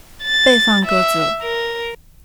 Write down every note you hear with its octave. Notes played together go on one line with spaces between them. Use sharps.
A6
E5
A#4